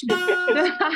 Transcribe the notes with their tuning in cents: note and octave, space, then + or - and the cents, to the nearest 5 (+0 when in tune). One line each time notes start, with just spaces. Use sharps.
F#4 -45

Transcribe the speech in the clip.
对，